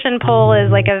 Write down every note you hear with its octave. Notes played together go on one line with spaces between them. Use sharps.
B2
A2
A2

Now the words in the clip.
and pull is like a